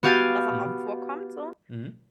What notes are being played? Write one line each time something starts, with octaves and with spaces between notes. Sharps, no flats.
B3 F#4 G4 F5 G#5 A6